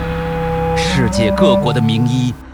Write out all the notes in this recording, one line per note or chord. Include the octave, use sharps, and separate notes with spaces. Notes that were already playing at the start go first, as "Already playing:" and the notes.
Already playing: E3
E3
F#3
G3
G3
D3
D3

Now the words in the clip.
世界各国的名医